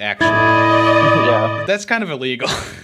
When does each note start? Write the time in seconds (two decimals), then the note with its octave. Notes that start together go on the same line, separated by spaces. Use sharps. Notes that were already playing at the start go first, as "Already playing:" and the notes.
0.21 A2 E4 D5 D#5 B5 G#6 A6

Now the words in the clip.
Actually, yeah, that's kind of illegal.